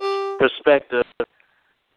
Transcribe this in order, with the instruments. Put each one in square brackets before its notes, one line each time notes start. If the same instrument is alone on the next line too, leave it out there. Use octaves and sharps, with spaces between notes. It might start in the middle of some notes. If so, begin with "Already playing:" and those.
Already playing: [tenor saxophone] G4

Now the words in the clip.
perspective,